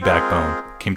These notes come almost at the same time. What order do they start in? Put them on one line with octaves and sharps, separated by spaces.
C4 F4 A#4 G#4 G#3